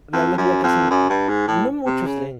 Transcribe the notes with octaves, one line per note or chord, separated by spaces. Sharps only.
F2
F#2
F2
F#2
G2
G#2
A2
C3
C#3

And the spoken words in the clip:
realmente ya casi, no muchos leen